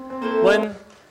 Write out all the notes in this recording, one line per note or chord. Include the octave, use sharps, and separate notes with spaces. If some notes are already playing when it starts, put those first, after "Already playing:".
Already playing: C4
C4
A3 A#3 E4 A4 C5
A#3